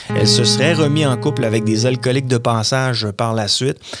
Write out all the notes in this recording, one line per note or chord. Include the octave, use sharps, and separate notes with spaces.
A#2 G#3